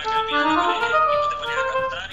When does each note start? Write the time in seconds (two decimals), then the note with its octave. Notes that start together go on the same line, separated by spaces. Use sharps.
0.05 A4
0.32 D4
0.44 D#4
0.56 F4
0.68 A4
0.81 A#4
0.93 D#5
1.07 D5
1.45 A#4
1.56 C5
1.74 C5